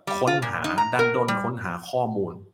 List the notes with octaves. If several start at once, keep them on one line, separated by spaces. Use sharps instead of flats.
G3
F4
A#2
D#4
A#5
A#4
G3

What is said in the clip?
ค้นหาดันด้นค้นหาข้อมูล